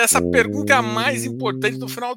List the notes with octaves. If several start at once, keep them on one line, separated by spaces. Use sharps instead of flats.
F2
G#2
A#2
A#2
C3